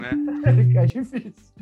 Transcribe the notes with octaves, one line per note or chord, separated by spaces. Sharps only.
D4
B2